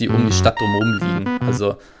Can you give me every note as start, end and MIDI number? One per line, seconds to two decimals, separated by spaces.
0.09 0.28 45
0.30 0.47 42
0.57 0.78 82
0.81 0.97 89
1.02 1.18 53
1.26 1.37 59
1.41 1.57 47